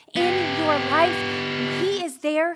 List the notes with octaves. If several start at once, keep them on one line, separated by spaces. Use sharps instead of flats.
B3 G4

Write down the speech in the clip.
in your life. He is there.